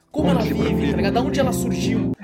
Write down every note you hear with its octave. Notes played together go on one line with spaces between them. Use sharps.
D#2 C#3 F3 A3
D#2 C#3 F3 A3
C2 C3 F#3 C4 F4
C2 C3 F#3 C4 F4
C2 A#2 F3 C4 D#4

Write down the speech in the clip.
Como ela vive, tá ligado? Da onde ela surgiu?